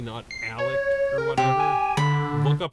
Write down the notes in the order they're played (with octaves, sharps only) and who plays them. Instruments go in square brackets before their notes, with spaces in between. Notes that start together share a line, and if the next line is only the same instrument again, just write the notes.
[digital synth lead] C7
C#5
A#4
[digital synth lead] C3 [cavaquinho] G4
[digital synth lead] G#5
[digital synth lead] D3 [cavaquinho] B5